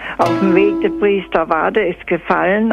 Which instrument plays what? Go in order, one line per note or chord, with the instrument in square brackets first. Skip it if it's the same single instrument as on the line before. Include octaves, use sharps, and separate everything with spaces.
[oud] C#4 E4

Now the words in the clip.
auf dem Weg der Priester war, der ist gefallen.